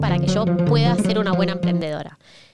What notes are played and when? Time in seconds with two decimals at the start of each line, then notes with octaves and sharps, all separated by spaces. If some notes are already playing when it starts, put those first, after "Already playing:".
Already playing: F2 D3
0.09 F3
0.27 F#3
0.47 F3
0.59 F3
0.67 D3
0.85 F3
0.98 G#3
1.04 F#3
1.33 F3
1.63 F3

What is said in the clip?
para que yo pueda ser una buena emprendedora.